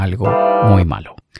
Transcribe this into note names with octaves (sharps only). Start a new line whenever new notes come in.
G3 D#4 E4 A4 B4 C5 D5 F5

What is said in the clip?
algo muy malo.